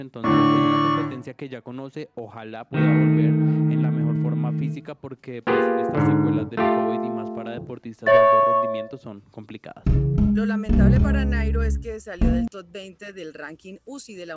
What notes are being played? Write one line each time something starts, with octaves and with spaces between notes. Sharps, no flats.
A2 D3 D5 C#6
D#3 A3
A#3 B3 F4 G4 G#4
G#2 D3
A3 F4 G4
C#5 E5 C#6 A6
C#3 E3
G#3
C2 A#3
C#2
A#3